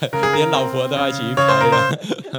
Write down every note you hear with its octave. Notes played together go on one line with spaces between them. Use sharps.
C#3 A#4
G#4
A#4
C4
C#3
C#3 C#5
C5
A#4
C5